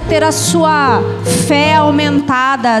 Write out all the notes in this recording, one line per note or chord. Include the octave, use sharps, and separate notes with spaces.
G#2 G#4
F3
G#2 A#4
F3 B4
G#2 E5
F3